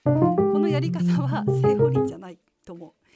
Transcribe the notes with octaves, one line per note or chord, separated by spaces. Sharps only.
C3 D4
D#4
F3 F4
G#3 G4
G#3
C3
F3
F3
C3
G#3
C3 G4
G#3 G#4
C3 A#4
C4 G#4